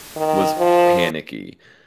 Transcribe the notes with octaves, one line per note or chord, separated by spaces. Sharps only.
D#3
F3